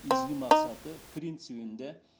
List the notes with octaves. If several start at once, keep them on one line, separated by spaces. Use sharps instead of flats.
C4
D#4